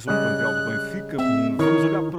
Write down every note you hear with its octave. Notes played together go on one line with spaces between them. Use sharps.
C#3 G3 G#3 F#6
C4 E5
D#3 E4 A#4 C#5